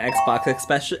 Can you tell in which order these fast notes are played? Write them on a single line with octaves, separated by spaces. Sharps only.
A#5 E5 G5 C#6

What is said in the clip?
Xbox, especially